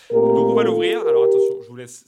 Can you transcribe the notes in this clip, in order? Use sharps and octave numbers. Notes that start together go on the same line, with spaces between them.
A#2 A3 C4 G4 A#4
F4 A4
G4 A#4